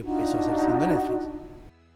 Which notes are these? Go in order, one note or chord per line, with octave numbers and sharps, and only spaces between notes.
D4 D#4 F4 F#4